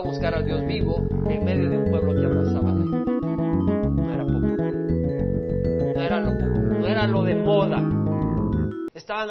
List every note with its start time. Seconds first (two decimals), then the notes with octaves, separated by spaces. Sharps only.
0.05 C#3 A4
0.20 F#1
0.25 A4
0.35 F#1 A4
0.45 G#4
0.50 C#3
0.66 E2
0.81 F#1
0.96 F#1
1.11 F#1
1.26 G#3 A4
1.41 F#2 B4
1.56 C#3 A4
1.71 G#3 G#4
1.86 F#2 B4
2.01 F#2 A4
2.11 E4
2.16 C#3 F#4
2.31 F#2 D#4
2.47 B3 E4
2.62 F#2
2.67 D#4
2.77 E3
2.87 D#4
2.92 B3
3.07 B3 C#4
3.23 E3 A3
3.38 E3
3.48 F#2 B3
3.60 D#4
3.67 G#3 C#4
3.83 C#2
3.98 E3
4.09 E4
4.14 C#3
4.21 E4
4.28 C#2 F#4
4.43 G#3
4.49 G#4
4.59 E3
4.69 E3 A4
4.89 E2 B4
5.04 C#3
5.09 A4
5.19 F#1
5.34 E2
5.43 B4
5.49 F#1 A4
5.64 E2 B4
5.79 C#3 A4
5.95 C#3 G#4
6.09 G#3 F#4
6.25 B1 A4
6.40 B1 G#4
6.55 A2
6.71 G#3
6.85 A2
7.01 A2
7.16 E3
7.30 G#3 F#4
7.46 D#3 E4
7.61 G#3 D#4
7.70 C#4
7.77 D#3 D#4
7.91 G#2 A3
8.06 D#3
8.12 B3
8.22 A1
8.37 G#2
8.52 D#2 F#4
8.71 E4